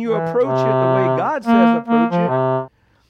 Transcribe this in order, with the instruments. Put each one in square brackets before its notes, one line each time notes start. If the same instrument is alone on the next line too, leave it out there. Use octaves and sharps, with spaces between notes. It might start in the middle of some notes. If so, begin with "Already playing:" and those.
[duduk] E3
C3
A#3
A#3
F3
C3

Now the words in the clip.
you approach it the way God says approach it